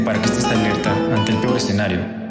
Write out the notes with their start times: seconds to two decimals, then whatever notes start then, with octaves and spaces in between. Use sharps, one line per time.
0.15 A3
0.23 C2 B2 G#3 B3 F4
0.44 G#4
0.55 F4
0.70 G#4
0.86 G#2 E3 B3 E4 A4 B4
1.16 B4
1.32 A4
1.48 B2 G#3 C4 F4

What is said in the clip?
para que estés alerta ante el peor escenario.